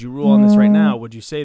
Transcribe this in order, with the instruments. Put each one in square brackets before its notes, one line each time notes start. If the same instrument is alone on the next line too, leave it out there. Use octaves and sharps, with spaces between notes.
[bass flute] G#3